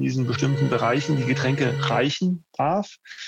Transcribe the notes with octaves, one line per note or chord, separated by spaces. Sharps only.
C#3 A#4 F#6 B6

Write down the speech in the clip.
diesen bestimmten Bereichen die Getränke reichen darf.